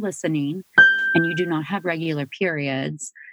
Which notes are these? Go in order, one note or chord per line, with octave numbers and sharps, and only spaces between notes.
G6